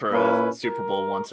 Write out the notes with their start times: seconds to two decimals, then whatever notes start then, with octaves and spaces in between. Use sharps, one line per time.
0.12 A#2 A#3 C#4 E4 B4
0.64 A#4